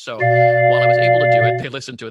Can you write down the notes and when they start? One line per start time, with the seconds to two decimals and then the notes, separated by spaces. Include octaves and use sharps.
0.21 B2 D5 F5